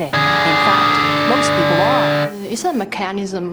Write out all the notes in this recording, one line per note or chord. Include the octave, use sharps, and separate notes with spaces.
D3 G#4